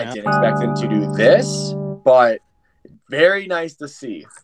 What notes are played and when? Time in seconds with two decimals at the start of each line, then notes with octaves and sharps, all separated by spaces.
0.26 D2 G3 G#5 D#6 F#6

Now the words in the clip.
I didn't expect him to do this, but very nice to see.